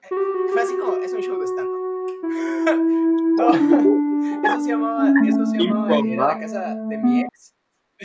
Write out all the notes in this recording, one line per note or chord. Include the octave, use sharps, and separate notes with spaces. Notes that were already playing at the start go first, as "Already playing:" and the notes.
F#4
G4
F#4
G4
F#4
F#4
E4
D4
C#4
A3
A3
B3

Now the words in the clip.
Eh, fue así como, es un show de stand-up. no, eso se llamaba, eso se llamaba, era la casa de mi ex.